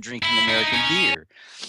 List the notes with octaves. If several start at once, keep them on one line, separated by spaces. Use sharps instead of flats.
E4
D#4
C#4